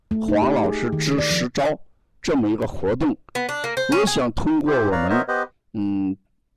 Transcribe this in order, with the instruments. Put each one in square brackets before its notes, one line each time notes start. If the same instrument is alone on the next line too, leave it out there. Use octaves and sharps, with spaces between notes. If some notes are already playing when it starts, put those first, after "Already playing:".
[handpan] A3
D#4
G4
G#4
D#3
D5
F3
[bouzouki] B3
D4
A#3
C5
C#4
G#4
[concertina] E4 G4 C5
B4 C#5 D5 F5 A#5
B3 A#4 C5 C#5 D#5 E5
B3 G4 B4 C5 D#5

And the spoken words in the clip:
黄老师支十招这么一个活动，也想通过我们嗯